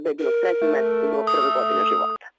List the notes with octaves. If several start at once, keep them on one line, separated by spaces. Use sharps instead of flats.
A#4
A3
A4 D#6